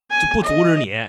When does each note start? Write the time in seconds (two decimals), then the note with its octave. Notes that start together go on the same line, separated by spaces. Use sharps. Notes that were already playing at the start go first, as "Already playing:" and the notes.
0.11 G#5
0.44 D#5